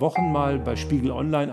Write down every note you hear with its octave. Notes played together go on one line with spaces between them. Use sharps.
D#2 D#3 F#5 G#5